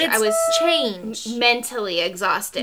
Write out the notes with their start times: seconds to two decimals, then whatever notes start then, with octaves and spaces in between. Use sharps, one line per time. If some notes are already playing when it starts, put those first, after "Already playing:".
0.26 E5